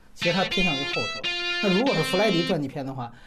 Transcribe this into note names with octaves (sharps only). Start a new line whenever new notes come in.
A3
F4
E5
F4
C4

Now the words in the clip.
其实它偏向于后者。那如果是弗莱迪传记片的话，